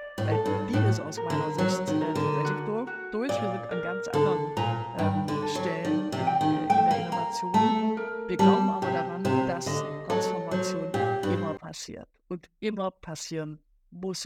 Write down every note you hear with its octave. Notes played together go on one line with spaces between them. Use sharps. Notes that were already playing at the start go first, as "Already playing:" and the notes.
Already playing: D5
A2
A4
G2
A2 F#4
A#4
D3
F#3 F#4
D#3
A#4
D3
F#4
F#4
A#2 D5
A#4
D3 A4
A#2 A#5
G2 G5
D3
A4
F#3
D#3 D5
C3
G5
D#3
A3 G5
A#3
A#3 A#5
A3 A5
A#4
G3 A5
C3 G4
C3 C5
D3 D#5
F#3 A4
F#3 C5
A#2 G4
G2
C5